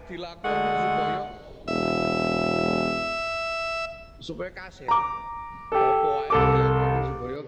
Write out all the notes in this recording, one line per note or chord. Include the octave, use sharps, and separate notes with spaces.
D2 D3 G#3 A3 F#5
E1 E5
A#5 D6
G4 A4
C2 A4 D6